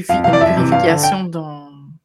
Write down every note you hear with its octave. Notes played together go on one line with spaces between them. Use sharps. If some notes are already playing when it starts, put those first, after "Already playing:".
F2 F5
C3 E3 F5
D5
F2 E5
C3 E3
G2 F5
D3
G5